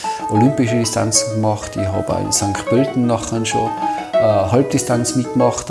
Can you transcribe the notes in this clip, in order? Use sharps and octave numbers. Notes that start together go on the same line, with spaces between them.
A4 A5
D#4 A5
A4 G#5
E5
D#4
A4 E5
D#4 B5
A4 D#5
D#4 C#5
D#4
B4
G#4 D#5
D#4 E5
D#4 E5
B4 A5
G#4 A5
F#5
D#4 G#5
D#4 B4
C#5
A4
E5
F#4 F#5
D#4
D#4
A4
F#4 G#5
D#4 A5
A5
D#4 G#5
B4 F#5
F#4 E5
D#4
D#4
B4
F#4
D#4
D#4
A4
F#4 C#5